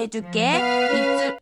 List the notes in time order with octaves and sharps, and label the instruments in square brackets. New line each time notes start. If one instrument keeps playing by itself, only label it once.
[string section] F3
[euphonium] B3 [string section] B4 F5 F6
[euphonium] C#4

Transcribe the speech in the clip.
해줄게. 입술